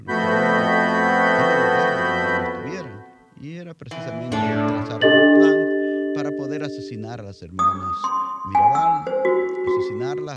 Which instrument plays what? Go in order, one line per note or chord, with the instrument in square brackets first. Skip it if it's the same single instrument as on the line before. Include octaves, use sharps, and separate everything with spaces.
[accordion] F2 A3 B3 F#4 B5 G6
[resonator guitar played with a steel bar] E3
[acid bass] A2 [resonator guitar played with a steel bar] D4 A4
[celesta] D4 G4 A4 D#5 A6 F#7
[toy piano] D#6
C6
G#5
E6
C5
F#4
F#4